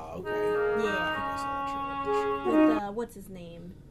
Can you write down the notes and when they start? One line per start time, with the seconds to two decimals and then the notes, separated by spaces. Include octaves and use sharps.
0.18 F#4
0.24 D#4 G#4
0.55 A#3
0.85 D#4
1.15 C#4
2.06 G#4
2.44 F#4
2.51 D#4